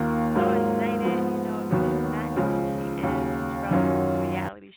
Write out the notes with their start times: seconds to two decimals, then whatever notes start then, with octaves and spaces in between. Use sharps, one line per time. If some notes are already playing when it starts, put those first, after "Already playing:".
Already playing: D#2 D#3 A#3 F4
0.36 G#2 F#3 A#3 F4
1.03 G#2 F3 B3
1.70 D#2 D#3 F#3 B3 F#4
2.36 C#2 C#3 F3
3.03 D#2 C#3 F#3
3.71 F#2 D#3 F#3 C#4 F4